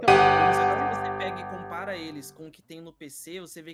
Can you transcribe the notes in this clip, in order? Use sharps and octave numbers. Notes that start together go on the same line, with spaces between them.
G1 G4 F#5 D#7